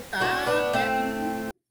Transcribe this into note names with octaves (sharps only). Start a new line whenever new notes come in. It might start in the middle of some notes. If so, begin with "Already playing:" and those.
A2 E3 A3 D4 F#4
B3 D4
A3 C4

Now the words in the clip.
estar tá, é, em